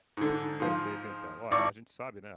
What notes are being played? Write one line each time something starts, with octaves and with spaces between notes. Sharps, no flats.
G#2 D3
G#2 F3
G#1 D5 C#6